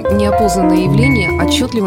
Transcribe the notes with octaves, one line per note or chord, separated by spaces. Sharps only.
C5
F5
D#4
C#3
C#7
F4
D4